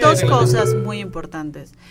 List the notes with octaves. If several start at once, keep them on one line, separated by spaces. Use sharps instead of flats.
B2 C#5
B2 B4
B2 F#4
B2 A4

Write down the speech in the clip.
dos cosas muy importantes.